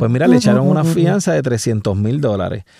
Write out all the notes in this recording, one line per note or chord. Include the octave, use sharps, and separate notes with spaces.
B3
G#3
F#3
E3
D3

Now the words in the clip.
Pues mira, le echaron una fianza de 300 mil dólares.